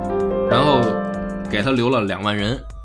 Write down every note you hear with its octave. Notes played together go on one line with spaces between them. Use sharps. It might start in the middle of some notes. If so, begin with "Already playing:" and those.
Already playing: G2 F3 C4 F4
G4
G4 C5
C5
A4 D5
G2 F3 C4 F4 A4